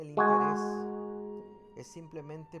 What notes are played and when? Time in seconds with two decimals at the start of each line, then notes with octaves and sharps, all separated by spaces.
0.17 G#3 F#4 G#5